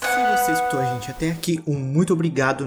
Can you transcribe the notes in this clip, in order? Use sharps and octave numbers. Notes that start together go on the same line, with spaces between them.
B3 F#5